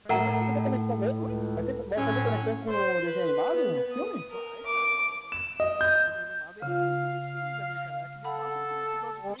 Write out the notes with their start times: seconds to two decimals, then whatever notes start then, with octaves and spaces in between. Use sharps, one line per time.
0.09 A2 A#4 F#5 A#5
1.23 C#2
1.96 A2 D3 F#3 C#4
2.69 C5
3.05 B4
3.56 B3
3.92 D#6
4.31 A#4
4.66 D6
5.32 E7
5.60 D#5
5.81 G6
6.62 C#3 F4 F5
8.24 A4 F5 F#5 B5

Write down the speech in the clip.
parece que vai ter. fazer conexão mesmo? Oi? Vai, ter, vai fazer conexão com o desenho animado no filme? Faz, cara. O, o desenho animado é entre os dois filmes ali, cara. É aquele espaço entre o episódio 3